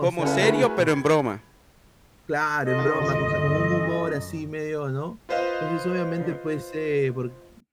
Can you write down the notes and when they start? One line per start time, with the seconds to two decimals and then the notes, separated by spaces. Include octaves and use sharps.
0.22 C#4 E4 A4 B4
0.39 A3 E4 F#4 G#4 A#4 B4
0.87 B5 G#6
2.65 F4 A4 D#5
2.95 G#1 D#2
3.24 G1 D#2 E3
3.66 F#2
5.29 F4 B4 C5 D#5 F5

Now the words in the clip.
Como serio, pero en broma. Claro, en broma, o sea, con un humor así medio, ¿no? Entonces, obviamente, ah. pues, eh, porque